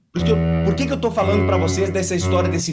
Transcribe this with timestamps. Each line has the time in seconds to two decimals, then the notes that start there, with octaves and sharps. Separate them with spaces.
0.16 E2
1.18 F#2
2.20 F#2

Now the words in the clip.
Por, que eu, por que, que eu tô falando para vocês dessa história desse